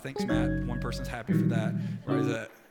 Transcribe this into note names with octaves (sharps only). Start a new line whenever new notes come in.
G3 G#4
G1 C#3 F#3 D#4 C#5 G#6
A#2 D#3 E3 F#3 G3
C#3 C#4 D#4 F#4 D6